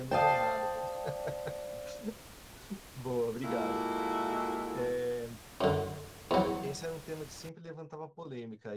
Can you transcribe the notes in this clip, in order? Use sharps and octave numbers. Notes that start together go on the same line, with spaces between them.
C5 D5 F5 G5 A5 D#6
A#2 G#3 A#3 E4 F#4 A4
F#2 D3
E2 F#3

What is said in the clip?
anos não é nada. Boa, obrigado. É, esse era um tema que sempre levantava polêmica.